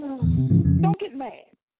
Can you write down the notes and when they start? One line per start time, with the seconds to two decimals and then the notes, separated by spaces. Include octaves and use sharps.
0.22 D1 E2
0.37 C3
0.50 G#2 C#3 E3 F3
0.65 F2 C#3
0.79 E3